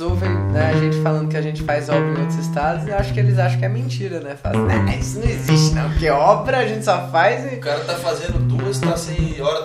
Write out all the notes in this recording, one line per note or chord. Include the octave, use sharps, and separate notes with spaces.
F#2
G2
B2
C3
D#3
D#3
C3
D#3
E3
E3
D#3
C3
C3
B2
G2
A2
F#2
A2
G2
C3
C3
C3
D#3
D#3
D#3
C3
A2
B2
C3
E3
E3
D#3
D#3
D#3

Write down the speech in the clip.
ouvem né, a gente falando que a gente faz obra em outros estados e acho que eles acham que é mentira, né? Falam assim, "Ah, isso não existe não, porque obra a gente só faz e... O cara tá fazendo duas, tá sem hora